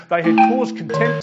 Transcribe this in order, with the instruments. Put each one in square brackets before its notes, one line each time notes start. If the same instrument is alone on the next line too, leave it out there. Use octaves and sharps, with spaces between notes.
[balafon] A3 E4
[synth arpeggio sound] G5
[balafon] D#3 A#4
A#4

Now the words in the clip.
they had caused contempt